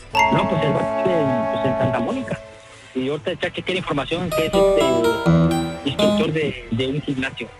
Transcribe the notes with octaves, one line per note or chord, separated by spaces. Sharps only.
A3 C#4 A5 A#5 C7
D#5
G3
E4
A#4
E2
G5
G#3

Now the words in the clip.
No, pues el vato vive en, pues, en Santa Mónica. Y ahorita ya que quiere información que es este instructor de, de un gimnasio.